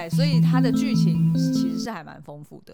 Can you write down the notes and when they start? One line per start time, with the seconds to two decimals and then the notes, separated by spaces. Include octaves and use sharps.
0.13 E3
0.33 E3
0.53 C4
0.74 A3
0.94 E3
1.15 E3
1.35 C4
1.55 A3